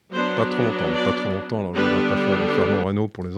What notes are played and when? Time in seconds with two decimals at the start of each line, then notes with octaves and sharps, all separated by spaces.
0.12 F#3 B3 D4 C5
0.94 D5
1.74 D3 G3 B3 D4 B4